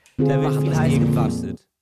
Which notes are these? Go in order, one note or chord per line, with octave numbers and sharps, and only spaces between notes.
D3 C4 F4 G#4
F2 A#2